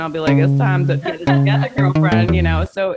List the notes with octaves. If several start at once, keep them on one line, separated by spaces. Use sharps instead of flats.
C#3
C#3
C#3
D#3
A2
E2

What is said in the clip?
I'll be like, it's time to get it together, girlfriend, you know? So